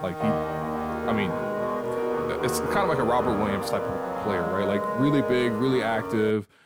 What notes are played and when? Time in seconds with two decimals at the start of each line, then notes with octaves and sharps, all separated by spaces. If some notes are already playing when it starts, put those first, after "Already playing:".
Already playing: D#3
0.20 D#2 D#5 F#5
0.48 D#2 A#4 D5
0.61 F5 G#5
0.74 D#3 D#5 F#5
0.88 F4 G#4
1.02 B2 F#4 A#4
1.29 G#3 G#4 B4
1.56 B2 A#4 D5
1.70 B4 D#5
1.83 B2 A#4 D5
1.97 F#4 A#4
2.10 D#2 G#4 B4
2.38 D#2 F#4 A#4
2.65 D#2 G#4 B4
2.92 D#2 A#4 D5
3.15 D5
3.19 F2 B4 D#5
3.47 F2 A#4 D5
3.60 D5 F5
3.74 F2 B4 D#5
4.01 F#3 F5 G#5
4.15 F5 G#5
4.28 G#3 D#5 F#5
4.42 D5 F5
4.55 G#3 B4 D#5
4.69 A#4 D5
4.83 G#3 G#4 B4
4.97 A#4 D5
5.10 G#3 B4 D#5
5.23 A#4 D5
5.37 D3
5.65 F#2
5.92 F#2 A#4 D5
6.10 D5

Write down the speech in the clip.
Like he, I mean, it's kind of like a Robert Williams type of player, right? Like really big, really active.